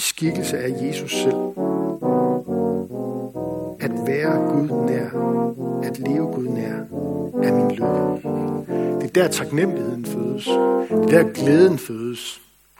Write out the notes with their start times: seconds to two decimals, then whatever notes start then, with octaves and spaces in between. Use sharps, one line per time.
0.23 F2 C3 F3 A#3 D#4
0.68 C#3 F#3 A#3
1.11 F#3 B3 D#4 G4
1.57 D3 F#3 A3 C#4 E4
2.00 C3 D#3 F#3 B3
2.45 F#2 D3 F#3 A#3
2.89 B2 G#3 C4
3.34 E2 B2 F#3 B3 D#4
3.79 A2 F3 A#3
4.23 C3 F3 A#3 D#4
4.67 C3 D#3 F#3 A#3
5.12 C3 F3 A#3
5.56 C3 F3 A#3
6.00 E3 G#3 B3 E4 G#4
6.45 C#3 E3 A3
6.90 F2 C#3 F3 A3 D4
7.34 D3 G3 B3
7.79 F#2 D3 F#3 B3 D4
8.23 F2 D3 G3 A#3
8.68 C3 F3 A3 D4 F4
9.13 F#2 D#3 G#3
9.57 E3 G#3 C#4 F4
10.01 C#3 E3 G#3
10.46 G3 C4 F4 A#4
10.90 G#2 F3 A3
11.35 G#2 E3 G3 B3 D#4